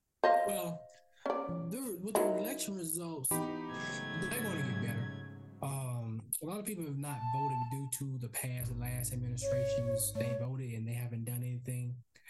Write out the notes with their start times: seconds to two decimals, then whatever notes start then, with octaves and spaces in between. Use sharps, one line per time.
0.24 C5 D#5 F5
1.26 C#4 D5
2.15 D#3 F#3 E4
3.31 E3 B3 D#4 G4 B5
3.70 G#2 C#3 F#3 A3 G#6
7.07 A5
8.62 G#1
9.42 C#5
10.15 A3 C#5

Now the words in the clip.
Well, the, with the election results, they're going to get better. Um, a lot of people have not voted due to the past and last administrations. They voted and they haven't done anything,